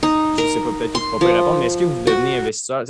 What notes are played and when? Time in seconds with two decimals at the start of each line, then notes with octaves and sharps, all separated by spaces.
0.03 D#4
0.38 A#4
0.95 C6
1.21 F3
2.07 F#4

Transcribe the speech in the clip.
je ne sais pas, peut-être que tu ne pourras pas y répondre, mais est-ce que vous devenez investisseur?